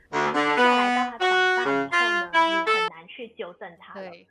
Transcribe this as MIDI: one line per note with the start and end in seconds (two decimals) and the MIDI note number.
0.13 0.28 38
0.34 0.57 50
0.57 1.04 59
1.21 1.63 66
1.65 1.82 49
1.92 2.19 65
2.34 2.59 64
2.67 2.86 69